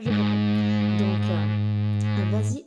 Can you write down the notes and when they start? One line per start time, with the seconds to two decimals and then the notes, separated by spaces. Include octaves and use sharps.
0.06 D2 G#2